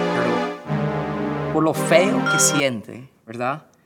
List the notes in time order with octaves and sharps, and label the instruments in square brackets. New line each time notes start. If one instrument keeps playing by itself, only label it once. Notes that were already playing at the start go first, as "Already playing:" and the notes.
Already playing: [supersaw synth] F3 B3 D4 G#4 D5
D#2 D3 G#3
D#3 G3 C4
[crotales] F6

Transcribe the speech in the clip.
Pero por lo feo que siente, ¿verdad?